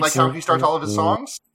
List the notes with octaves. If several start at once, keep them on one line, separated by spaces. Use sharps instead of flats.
C3
C3
G#2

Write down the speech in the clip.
like how he starts all of his songs.